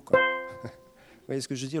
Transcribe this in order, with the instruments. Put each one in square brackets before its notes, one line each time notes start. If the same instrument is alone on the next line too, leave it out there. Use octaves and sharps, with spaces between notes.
[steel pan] C5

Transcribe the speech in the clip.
Quoi. Vous voyez ce que je veux dire?